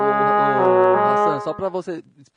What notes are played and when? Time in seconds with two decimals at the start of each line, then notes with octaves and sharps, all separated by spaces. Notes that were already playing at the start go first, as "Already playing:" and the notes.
Already playing: G#3
0.59 F#3
0.94 G#3